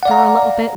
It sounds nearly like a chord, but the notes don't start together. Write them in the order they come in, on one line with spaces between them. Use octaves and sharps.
F#5 D5 F5 A#5